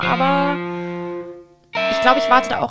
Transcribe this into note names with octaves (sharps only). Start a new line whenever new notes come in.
F3
A#4 E5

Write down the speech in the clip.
aber ich glaube, ich warte da auch